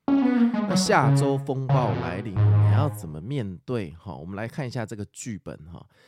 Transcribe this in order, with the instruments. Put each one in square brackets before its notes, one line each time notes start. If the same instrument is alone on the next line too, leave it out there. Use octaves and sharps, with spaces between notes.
[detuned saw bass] C#4
B3
A#3
G#3
F#3
E3
C#3
C#3
B2
A#2
B2
G#2